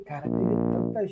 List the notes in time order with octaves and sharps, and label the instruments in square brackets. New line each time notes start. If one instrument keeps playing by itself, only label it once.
[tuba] A#1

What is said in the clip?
cara, teve tantas